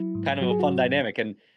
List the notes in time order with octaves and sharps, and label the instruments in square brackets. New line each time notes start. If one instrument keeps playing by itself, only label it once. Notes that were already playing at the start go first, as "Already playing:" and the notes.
Already playing: [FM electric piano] F#3 [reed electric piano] E4
[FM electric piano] G#2
[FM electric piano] F#3 [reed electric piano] F#4
[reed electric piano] G#4
F#4
[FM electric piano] G#2